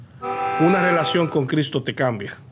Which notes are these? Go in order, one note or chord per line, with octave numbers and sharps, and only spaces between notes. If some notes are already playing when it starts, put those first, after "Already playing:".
B3 G4 E6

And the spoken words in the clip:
Una relación con Cristo te cambia.